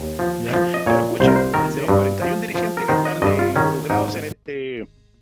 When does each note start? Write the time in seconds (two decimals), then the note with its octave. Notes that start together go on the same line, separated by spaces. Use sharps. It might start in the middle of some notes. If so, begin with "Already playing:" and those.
Already playing: D#2
0.19 F3
0.53 F3
0.74 D#5
0.86 A#2 C#5
1.20 C2 C5
1.28 A#4
1.36 C5
1.54 D#3 A#4
1.88 G2
2.22 F3
2.55 F3
2.77 A#4
2.88 D#3 C5
3.05 D#5
3.22 G2 D#5
3.39 F4
3.56 D#3 C#4
3.90 G#2 D#4